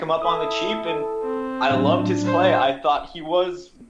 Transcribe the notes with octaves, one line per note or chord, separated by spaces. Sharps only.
E4 A4 B5 D#6
C4
A2 F#3 D4
C5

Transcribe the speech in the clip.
him up on the cheap, and I loved his play. I thought he was